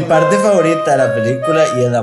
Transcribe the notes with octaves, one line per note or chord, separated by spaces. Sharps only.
C5
D#5
C#5
D#5